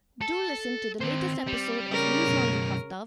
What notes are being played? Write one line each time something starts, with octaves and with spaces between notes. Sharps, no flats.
A4
D#3 C4 C5
G3
C#3 C#4 A#4
F#2 B2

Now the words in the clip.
Do listen to the latest episode of News Laundry Hafta,